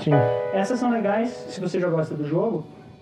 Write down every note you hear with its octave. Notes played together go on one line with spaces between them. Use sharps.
G#4 B4 D5 D#5 F#5 G#5